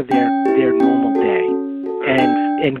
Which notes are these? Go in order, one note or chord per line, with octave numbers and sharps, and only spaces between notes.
C#4 G5
E4 G4
C#4 G5
F#4 A4
C#4
F#4 A4
D4 G5